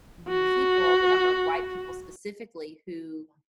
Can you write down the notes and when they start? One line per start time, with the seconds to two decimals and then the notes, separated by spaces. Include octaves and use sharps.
0.29 F#4